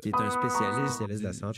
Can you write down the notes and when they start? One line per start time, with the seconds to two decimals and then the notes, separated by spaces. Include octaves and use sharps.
0.13 B3 B5 D#6
0.54 A#5 C#6